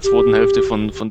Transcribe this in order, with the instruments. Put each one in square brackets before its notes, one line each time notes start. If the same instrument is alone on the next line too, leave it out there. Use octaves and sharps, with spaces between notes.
[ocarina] G4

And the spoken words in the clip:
zweiten Hälfte von, von